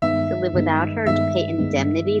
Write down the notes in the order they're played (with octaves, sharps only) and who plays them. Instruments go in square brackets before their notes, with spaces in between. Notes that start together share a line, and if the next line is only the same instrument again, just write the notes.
[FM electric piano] G2 D#3 G#3 B3 D#4 [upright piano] E5
[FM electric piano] G2 D#3 G#3 B3 D#4
[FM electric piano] G2 D#3 G#3 B3 D#4 [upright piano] E5
[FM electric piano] G2 D#3 G#3 B3 D#4